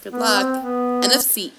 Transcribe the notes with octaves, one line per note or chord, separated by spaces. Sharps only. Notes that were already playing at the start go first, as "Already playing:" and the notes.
B3
B3
C4
B3